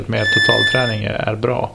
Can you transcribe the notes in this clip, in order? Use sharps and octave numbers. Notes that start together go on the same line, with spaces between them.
A6